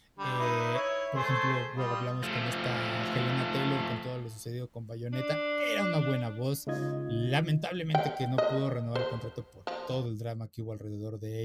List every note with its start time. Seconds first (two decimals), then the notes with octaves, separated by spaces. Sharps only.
0.19 D3 G3
0.39 D#4 E4 B4
0.75 E4 C#5
1.16 A3 G#4 C5
1.76 G3 F4 D#5
2.23 F3 A3
5.13 D4
6.67 C#3 G#3 D#4 F4 D#5 G#6
7.95 G5
8.38 D#5
8.96 C5
9.67 F3